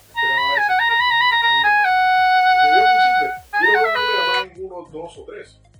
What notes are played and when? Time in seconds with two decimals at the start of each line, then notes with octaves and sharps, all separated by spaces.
0.16 A#5
0.37 B5
0.58 G#5
0.69 F#5
0.79 A#5
0.90 A#5
1.00 B5
1.11 A#5
1.21 B5
1.31 A#5
1.43 A#5
1.64 G#5
1.85 F#5
3.53 G#5
3.64 A#5
3.74 F#5
3.85 E5
3.95 B4